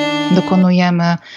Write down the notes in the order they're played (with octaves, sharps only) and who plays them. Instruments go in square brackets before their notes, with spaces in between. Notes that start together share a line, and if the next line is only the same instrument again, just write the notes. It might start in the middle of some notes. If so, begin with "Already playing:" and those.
Already playing: [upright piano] D#3 [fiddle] D4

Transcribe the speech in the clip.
Dokonujemy